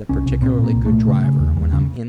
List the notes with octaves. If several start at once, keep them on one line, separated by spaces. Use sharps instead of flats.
C2 C#4
C2
A#2 C4
A#2
A#3
C2
A3
A#2
C#3
C#3
D#2
D#2
C#3